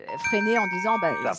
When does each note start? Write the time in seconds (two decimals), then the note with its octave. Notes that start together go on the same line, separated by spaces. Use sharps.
0.09 A#5
0.24 G6 D7
0.41 G6
0.56 G6 C#7
0.73 A#5
0.89 D6
1.05 G6